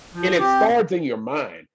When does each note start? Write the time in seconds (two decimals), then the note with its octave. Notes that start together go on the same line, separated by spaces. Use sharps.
0.14 F3
0.39 C4 G4